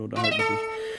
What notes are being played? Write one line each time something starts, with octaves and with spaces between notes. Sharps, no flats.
F4
E5
D#5
A4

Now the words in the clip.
unterhalten sich.